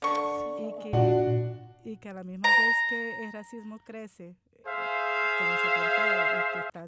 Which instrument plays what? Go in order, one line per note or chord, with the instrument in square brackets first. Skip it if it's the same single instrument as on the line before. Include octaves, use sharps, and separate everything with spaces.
[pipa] D3 C#6
[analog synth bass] A#2 [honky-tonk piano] D4 F#4 F#5
[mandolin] A#5
[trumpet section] G#4 C5 E5 F5